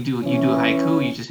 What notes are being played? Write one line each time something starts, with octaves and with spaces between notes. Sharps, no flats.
E3 C#4